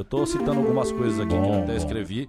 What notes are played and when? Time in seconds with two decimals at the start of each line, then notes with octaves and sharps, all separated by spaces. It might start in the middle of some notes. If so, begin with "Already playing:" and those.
0.16 E4 F4
0.29 F4
0.39 A#3 G4
0.46 C4
0.51 A#3
0.62 A3 A4
0.85 G4
1.07 E4
1.30 D4
1.53 G3